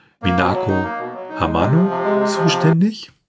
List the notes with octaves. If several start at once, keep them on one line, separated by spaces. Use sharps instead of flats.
A#3
B2
F#3
D#4
A#3
B2
F#3
D#4
G#3
C3
F3
C3
G#3
C3
F3
C3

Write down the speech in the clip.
Minako Hamano zuständig